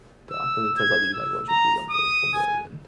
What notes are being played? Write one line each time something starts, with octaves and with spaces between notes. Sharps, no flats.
E6
G#6
E6
A#5
D#6
G#5